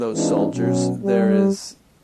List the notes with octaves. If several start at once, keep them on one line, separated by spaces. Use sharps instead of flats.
E3 G#3 C4 D4 D#4 F4
B2 F#3 C#4
G3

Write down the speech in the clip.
those soldiers. There is